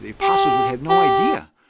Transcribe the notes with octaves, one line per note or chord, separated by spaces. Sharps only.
G4
G4